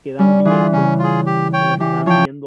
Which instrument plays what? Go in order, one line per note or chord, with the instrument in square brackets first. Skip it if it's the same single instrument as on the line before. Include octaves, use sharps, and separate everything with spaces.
[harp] G3 [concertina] C#4
[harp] E3 [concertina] F4 G#4
[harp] C#3 [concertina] C#4
[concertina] F4 G#4
G4
C#5 G5
[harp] E3 [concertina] G4
[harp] F3 [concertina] C#5 G5